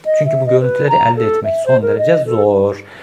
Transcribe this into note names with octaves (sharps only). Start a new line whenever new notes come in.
D#5
E5
D#5
B4
A#5
A4
E5
C5
A#4
D#5
A4